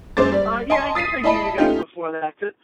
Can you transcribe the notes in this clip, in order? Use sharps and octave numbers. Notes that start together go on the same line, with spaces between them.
F#2 G#3 C5 D6 A6
G3 D5
D#5 G#5 A5 C6
D#6 A6 B6 C7 D#7
E4 D5 D#5 A5 B5
A3 C#4 D#4 F4 G4